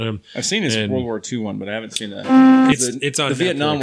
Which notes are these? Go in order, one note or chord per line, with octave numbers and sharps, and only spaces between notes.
C4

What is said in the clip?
Um, I've seen his World War II one, but I haven't seen the. It's- the, it's on the Vietnam Netflix.